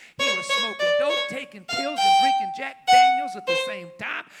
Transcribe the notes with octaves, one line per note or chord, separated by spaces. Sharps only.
C#5
C#5
D5
C#5
F5
G5
F#5
C5